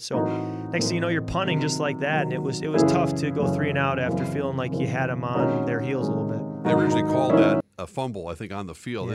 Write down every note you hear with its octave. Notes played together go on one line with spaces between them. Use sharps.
A2 E3 C4 D#4 F#4
A2 E3 C4
C3 D#3 F#3
C3 D#3 F#3
F#2 C#3 E3 A3 C#4 E4 G#4
F#2 C#3 E3 A3 C#4
F#2 C#3 E3 C4
F#2 C#3 E3 C4
C3 D#3 G#3 C#4 D#4 F#4
C3 D#3 G#3 C#4
G#2 D#3 F#3 D#4 F#4
D#4
D#4
G#2 D#3 F#3 C#4 E4